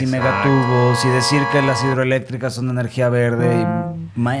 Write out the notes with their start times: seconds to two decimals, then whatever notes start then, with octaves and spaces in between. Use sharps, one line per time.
0.21 A#3 C#5 G#5 B5
3.39 E3 F3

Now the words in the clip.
y megatubos y decir que las hidroeléctricas son energía verde y my